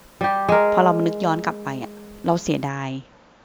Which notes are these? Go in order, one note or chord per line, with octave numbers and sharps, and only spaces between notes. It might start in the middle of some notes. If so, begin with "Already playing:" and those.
G3 G4
G#3 A#4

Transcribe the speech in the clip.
พอเรามานึกย้อนกลับไปอะเราเสียดาย